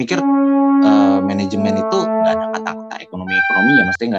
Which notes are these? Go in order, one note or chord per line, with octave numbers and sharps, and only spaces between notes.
C#4
A3
G5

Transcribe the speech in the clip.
mikir uh, manajemen itu nggak ada kata-kata ekonomi ekonomi ya, maksudnya